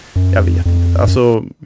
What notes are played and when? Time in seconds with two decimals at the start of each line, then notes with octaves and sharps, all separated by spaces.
0.16 F#2
0.41 F2
0.66 F2
1.01 G2
1.08 F#2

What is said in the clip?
jag vet inte. Alltså,